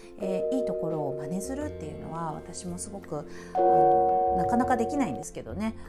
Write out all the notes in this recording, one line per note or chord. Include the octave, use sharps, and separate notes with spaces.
F#4 A#4 D#5
F4 A#4 C#5 F#5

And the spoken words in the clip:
えー、いいところを真似するっていうのは私もすごくあのなかなかできないんですけどね。